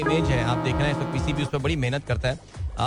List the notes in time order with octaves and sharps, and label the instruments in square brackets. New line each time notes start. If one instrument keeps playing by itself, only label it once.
[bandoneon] D#2 F3 C#4 [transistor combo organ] E3 [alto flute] D#4 [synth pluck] E4 G#4